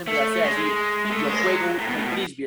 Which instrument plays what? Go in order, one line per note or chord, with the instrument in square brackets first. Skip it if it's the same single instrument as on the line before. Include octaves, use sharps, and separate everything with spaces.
[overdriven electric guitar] A3
G#3
G#3
A3
G#3
F#3
A2
B2
A2
B2